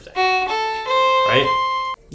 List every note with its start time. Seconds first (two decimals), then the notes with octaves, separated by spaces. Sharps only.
0.16 F#4
0.48 A4
0.87 C5
1.45 C6